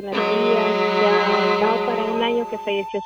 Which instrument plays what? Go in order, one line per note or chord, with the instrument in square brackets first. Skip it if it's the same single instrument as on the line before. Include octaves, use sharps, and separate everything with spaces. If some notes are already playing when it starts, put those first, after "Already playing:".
[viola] F#3 G#3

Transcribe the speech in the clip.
una tía, ya va para un año que falleció